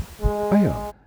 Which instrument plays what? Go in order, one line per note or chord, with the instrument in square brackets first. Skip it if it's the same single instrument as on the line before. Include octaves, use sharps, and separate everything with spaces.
[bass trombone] G#3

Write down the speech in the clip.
Ah ja.